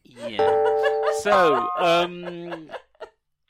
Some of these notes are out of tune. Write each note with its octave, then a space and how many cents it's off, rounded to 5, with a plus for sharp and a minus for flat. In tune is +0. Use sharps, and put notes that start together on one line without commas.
A4 +0 D5 +0 G5 +0
F#5 -40 C6 +30 D#6 +0